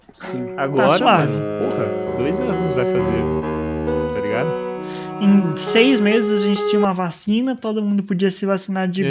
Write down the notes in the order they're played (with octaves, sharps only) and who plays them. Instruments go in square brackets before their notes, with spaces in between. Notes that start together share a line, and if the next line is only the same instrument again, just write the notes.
[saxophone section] F#3
D#3
G#2
F#3
D#2
F#3
D#2
D#2
B3
F#3
D#3
F#3
G#4
G#4
G#4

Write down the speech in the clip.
Sim. Agora, suave. mano, porra, dois anos vai fazer, velho. Tá ligado? Em seis meses a gente tinha uma vacina, todo mundo podia se vacinar de boa,